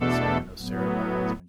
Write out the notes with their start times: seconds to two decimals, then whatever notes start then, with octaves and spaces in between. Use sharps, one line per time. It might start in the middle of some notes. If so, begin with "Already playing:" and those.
Already playing: E2 B2 A3 D4 A4
0.57 A2 F#3 B3